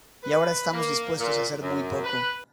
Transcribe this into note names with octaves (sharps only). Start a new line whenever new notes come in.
B4
A#3
A#2
F#2
B4